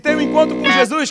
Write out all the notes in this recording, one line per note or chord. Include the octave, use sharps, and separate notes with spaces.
B1
F#4 C#5